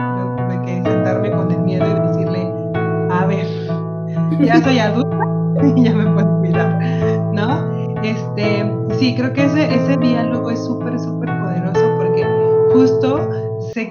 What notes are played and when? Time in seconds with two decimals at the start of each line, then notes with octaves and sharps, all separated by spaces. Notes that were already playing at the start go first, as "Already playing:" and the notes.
Already playing: B2 B3
0.38 B2
0.85 A2 D#4
1.32 E3
1.80 A2 E4
2.26 E3
2.74 A2 F#4
3.22 E3
3.69 E3
4.16 E3
4.64 A2 G4
5.11 E3
5.59 A2
6.06 E3
6.53 A2 G4
7.01 A2
7.49 B2
7.96 B2
8.42 A2 E4
8.90 A2
9.38 E3 D#4
9.70 C4
9.86 E3
10.02 D#4
10.33 A2
10.80 E3
11.27 B2 F#4
11.74 B2 A4
12.21 A2 A4
12.70 A2
13.17 A2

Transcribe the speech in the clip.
Yo tuve que sentarme con el miedo y decirle, a ver, ya soy adulta y ya me puedo cuidar, ¿no? Este, sí, creo que ese, ese diálogo es súper, súper poderoso porque justo se